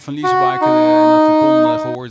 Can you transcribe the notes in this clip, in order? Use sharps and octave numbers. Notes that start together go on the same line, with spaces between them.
F#4
D#4